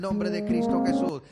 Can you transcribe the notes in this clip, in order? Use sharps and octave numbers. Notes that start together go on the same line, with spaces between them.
G#3
A#3
C4
C#4